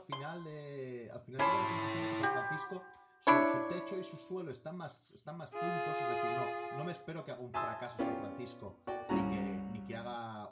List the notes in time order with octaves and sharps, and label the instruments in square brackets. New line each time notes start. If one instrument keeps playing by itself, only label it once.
[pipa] C6
[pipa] C#4 A5 [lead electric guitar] E4 C#5 [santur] D5 B5 C6
[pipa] F#4 [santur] G4
[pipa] D4 E4 C#5
[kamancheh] F4 G#4
[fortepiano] E5 G#5 A5 C6 D#6 E6
B3 C#4 F4 G4 D5
F#4 D5 G5
C2 G2 C#4 F#4 A#5